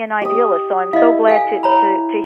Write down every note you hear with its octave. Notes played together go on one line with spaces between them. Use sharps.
G4 D#5 D#6
E4 D#5 F5
A4 F5 G#5
C#5 A#5 B5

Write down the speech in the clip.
an idealist, so I'm so glad to to to